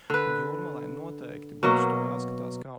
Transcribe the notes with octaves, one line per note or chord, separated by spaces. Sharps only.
D3 B4
B2 F#3 A#3 D#5